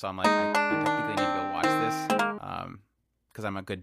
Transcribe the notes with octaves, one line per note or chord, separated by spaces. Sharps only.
G#3 D#4
D4
D#3
D4
C4 D4
D#3 C4
G#3 C4
A#3